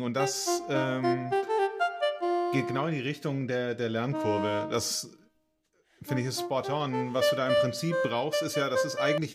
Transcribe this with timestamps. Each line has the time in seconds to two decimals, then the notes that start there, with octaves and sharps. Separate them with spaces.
0.19 G4
0.47 F4
0.74 D#4
1.03 F4
1.32 G4
1.49 A4
1.58 G4
1.80 F5
2.02 D5
2.22 F4
4.13 D#4
6.08 D4
6.37 F4
6.64 G4
6.92 A4
7.21 D5
7.49 D5
7.91 C5
8.33 D5
8.54 D5
8.75 C5
8.97 D5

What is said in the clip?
Und das ähm, geht genau in die Richtung der, der Lernkurve. Das finde ich ist spot on. Was du da im Prinzip brauchst, ist ja, das ist eigentlich